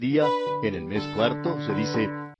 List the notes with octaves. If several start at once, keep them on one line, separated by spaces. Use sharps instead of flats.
D4 B4
D3
G3
D3 A4
D3
D3
D3 B4
D3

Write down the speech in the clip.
día, en el mes cuarto, se dice,